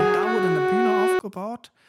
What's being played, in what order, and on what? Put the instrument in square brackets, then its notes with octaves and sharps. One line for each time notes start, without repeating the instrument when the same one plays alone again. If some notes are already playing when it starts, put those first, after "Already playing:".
Already playing: [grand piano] F#4 [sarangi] G#4
[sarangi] F#4